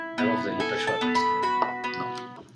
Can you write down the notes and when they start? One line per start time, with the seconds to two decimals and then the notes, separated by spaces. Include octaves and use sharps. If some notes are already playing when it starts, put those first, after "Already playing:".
Already playing: E4
0.18 B3
0.60 A4 G#5
0.87 A5
1.01 B3
1.15 B5
1.43 F#4 B5
1.84 B3